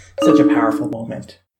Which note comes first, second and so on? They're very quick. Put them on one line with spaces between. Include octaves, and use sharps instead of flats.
C#5 D#4 A4 D4